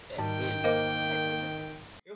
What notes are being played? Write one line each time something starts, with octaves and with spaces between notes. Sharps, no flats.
G#2 D#3 G3 G5
A#3 C5 D#5 F5 D6